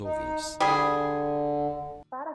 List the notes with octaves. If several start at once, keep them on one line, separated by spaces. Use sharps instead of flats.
D#4
D3 G3 G#4